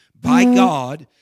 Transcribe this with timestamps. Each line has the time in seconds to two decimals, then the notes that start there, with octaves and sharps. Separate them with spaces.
0.25 B3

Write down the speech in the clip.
by God,